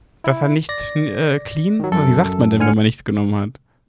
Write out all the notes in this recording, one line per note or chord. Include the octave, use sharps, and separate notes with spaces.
E4
D5 A#6
D#3 F#3
F#2 A4
G#2 D3 G#5 F6 C#7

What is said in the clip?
dass er nicht äh, clean, wie sagt man denn, wenn man nichts genommen hat?